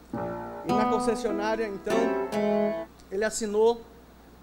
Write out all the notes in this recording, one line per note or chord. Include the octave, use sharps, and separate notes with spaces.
A#1 A#2
D2 B3
E4
F#3 G3 C4 C#4 A4 E5
E3 G#3 A3